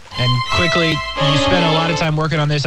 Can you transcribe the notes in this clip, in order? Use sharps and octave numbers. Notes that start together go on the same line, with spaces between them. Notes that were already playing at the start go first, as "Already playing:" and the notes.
C6
E5 E6 B6
C6
C#4 D4 G#4 C#5 D#5
A4 C5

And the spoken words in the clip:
And quickly, you spent a lot of time working on this.